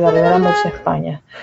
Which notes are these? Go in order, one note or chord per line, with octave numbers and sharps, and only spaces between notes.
A4
D#5
A#4
F#4
G#4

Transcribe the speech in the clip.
la Ribera Murcia, España.